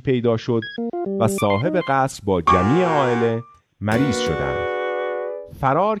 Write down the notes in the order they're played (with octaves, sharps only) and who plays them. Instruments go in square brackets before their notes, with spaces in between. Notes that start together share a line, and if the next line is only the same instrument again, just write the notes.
[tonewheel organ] G#6
A#3
F4
G3
G3
D6
C6
D#4
C6
[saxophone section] A#2 [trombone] F#4 [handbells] C#6 [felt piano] D6
[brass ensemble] B1 [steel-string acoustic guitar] A#3 D4 B4 [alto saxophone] F#4
[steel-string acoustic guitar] D4 [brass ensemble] G#4 B4 D5